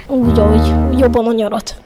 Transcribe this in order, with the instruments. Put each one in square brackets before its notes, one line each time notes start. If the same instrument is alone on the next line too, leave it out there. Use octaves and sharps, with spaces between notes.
[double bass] D#2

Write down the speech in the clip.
Úgy, ahogy jobban a nyarat.